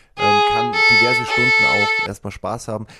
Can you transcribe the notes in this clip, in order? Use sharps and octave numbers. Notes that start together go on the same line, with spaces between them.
G#4
A4
A4